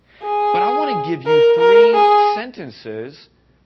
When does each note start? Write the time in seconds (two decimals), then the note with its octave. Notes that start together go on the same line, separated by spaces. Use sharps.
0.23 G#4
1.26 A#4
1.59 A#4
1.94 G#4